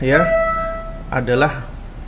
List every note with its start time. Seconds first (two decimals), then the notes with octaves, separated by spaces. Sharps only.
0.13 E5
1.35 D5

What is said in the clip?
ya adalah